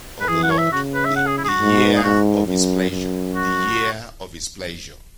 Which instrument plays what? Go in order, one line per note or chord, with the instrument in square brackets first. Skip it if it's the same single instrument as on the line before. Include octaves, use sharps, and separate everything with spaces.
[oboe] B4
[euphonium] E3 [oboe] G#4
[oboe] F#5
C#5
E5
[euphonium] C#3 [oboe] F#4
[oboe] B4
E5
F#5
G#4
E4
G#4
F#4
[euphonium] G#2
[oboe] G#4
[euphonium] G#2 [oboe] F#4
[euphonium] F#2
F#2
[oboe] F#4